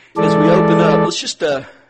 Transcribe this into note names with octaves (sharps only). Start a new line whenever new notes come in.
E3 G#3 A4 D5